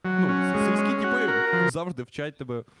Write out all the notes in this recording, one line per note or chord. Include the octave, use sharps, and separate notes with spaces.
F#3
C#4
G#3
C#4
F#4
A#4
F3